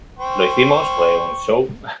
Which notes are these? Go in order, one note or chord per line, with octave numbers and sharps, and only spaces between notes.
C5 G5 C#6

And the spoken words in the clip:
lo hicimos, fue un show